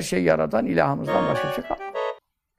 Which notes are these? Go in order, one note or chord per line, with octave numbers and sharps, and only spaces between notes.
A#3 D#4 F4 C#5 D#5 C#6
F#4 C#5 D5 G5 G#5
E5
G4 G5
A4 B4 C#5 D#5 E5 A#5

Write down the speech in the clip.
şeyi yaradan ilahımızdan başka bir şey kalmadı.